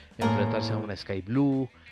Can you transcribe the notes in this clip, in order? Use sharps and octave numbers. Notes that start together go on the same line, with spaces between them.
E2 A2 A#3 G#4 A#4